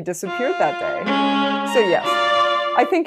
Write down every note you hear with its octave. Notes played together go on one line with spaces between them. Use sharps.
F4
G#3 C#4
A#5
F4 D5